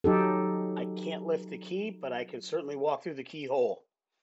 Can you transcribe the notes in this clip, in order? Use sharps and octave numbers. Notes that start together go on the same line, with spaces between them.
F#3 D#4 G4 A4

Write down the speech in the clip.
I can't lift the key, but I can certainly walk through the keyhole.